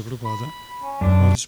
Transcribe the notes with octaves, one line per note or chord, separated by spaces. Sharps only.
B5
C#4
F#2 D4